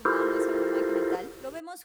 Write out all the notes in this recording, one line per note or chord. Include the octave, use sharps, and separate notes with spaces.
E4 F4 G4 A4 A#4 C5